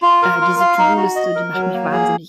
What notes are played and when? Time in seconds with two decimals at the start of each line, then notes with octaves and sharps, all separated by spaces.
0.02 F4
0.22 A#4
0.41 F4
0.60 F5
0.78 D#4
0.97 F#4
1.16 D#5
1.35 A#4
1.54 F#3
1.73 A#3
1.92 G#4